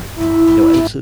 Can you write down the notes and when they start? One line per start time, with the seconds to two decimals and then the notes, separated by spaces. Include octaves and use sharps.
0.16 E4